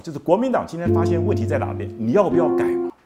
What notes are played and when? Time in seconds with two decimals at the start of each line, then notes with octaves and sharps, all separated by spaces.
0.86 G2 A3 F4
2.31 C4 F4 F#4